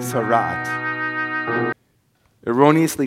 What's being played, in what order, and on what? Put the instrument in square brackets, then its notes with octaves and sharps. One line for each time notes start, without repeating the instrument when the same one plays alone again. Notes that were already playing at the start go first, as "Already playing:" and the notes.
Already playing: [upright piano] B2
[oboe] D#4
[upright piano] A#2
B2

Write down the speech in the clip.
tzarat, erroneously